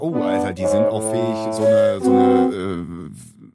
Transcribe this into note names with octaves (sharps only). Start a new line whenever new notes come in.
B3 D4
G#2 C#5
A2
C#5
B3 C4 F#4